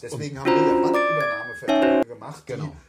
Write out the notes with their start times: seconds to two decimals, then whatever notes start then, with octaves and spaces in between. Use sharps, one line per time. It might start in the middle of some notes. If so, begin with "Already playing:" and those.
0.45 C#4 D4 F4 F#4 C5 A#5
0.94 D5 D6 A6 D7
1.21 G#6
1.68 C#4 D#4 C#5 E5 G#5
1.82 C#4 F#4 C5